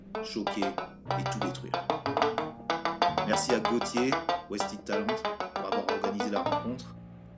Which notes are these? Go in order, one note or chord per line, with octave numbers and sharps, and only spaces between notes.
A3
G3
F3
F#3
G3
G3
F#3
F3
D#3
C#3
D#3
D3
D#3
E3
E3
F3
F#3
G3
G#3
G#3
G3
F#3
E3
F3
G3
A3
A3
G#3
F#3
G3
A#3
A3
A#3
B3
C4
D#4
D4